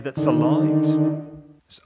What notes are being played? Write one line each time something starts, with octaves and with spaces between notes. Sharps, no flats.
D3 D#3